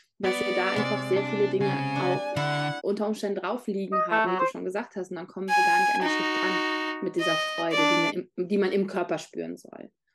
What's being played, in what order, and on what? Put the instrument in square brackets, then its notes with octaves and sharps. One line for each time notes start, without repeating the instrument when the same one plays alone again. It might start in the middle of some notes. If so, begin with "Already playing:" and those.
[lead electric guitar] B3 [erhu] D5
[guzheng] C3 G#3
[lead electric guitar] D4
[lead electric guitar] C#3 [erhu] G#5
[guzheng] D4
[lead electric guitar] D3 [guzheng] E4 [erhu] F#5
[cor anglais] D#5
A3
F#3
C5
[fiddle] G#5
D#4 F#4
D#5
D4 D5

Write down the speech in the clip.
dass wir da einfach sehr viele Dinge auch unter Umständen drauf liegen haben, wie du schon gesagt hast. Und dann kommen wir gar nicht an die Schicht dran mit dieser Freude, die man im, die man im Körper spüren soll.